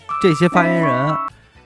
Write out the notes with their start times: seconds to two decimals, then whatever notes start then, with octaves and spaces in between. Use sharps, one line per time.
0.09 D6 E6
0.52 C#4 D#4 E5 B5 B6
0.82 B5 C#6
1.09 E6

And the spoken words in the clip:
这些发言人，